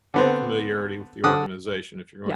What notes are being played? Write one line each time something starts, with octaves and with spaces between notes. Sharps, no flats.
D3 B3 C4
D3 D#6 F#6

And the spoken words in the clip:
of familiarity with the organization if you're going yeah.